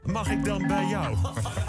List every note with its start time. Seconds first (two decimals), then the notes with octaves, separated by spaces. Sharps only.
0.09 D#3
0.26 A#3 C#4
0.44 D#3
0.60 A#3 C#4
0.71 G#5
0.78 D#3 A#5